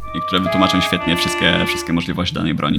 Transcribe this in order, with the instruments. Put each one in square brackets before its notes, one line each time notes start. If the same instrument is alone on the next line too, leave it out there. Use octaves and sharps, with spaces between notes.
[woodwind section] D#5 D6
[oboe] G#4 [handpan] E5 [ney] G#5
[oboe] D4 [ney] F4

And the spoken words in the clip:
I które wytłumaczą świetnie wszystkie, wszystkie możliwości danej broni.